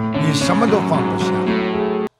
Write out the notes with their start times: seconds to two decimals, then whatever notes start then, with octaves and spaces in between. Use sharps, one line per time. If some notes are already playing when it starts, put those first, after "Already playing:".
Already playing: A2
0.14 D3 C#4
0.41 C#3 C#4
0.68 F#2 F#3
0.94 G#2 F#3
1.20 G#2 F#3
1.47 A2 A3
1.73 G#4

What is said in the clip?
你什么都放不下，